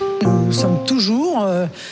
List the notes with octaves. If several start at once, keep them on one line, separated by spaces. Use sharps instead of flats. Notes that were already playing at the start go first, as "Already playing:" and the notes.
Already playing: G4
A#2
C4